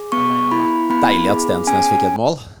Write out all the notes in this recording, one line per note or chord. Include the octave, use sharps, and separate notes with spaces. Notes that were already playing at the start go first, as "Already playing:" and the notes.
Already playing: G#4
B3 C#6
E4 B5
B3 B5
G#4
C#4 G#5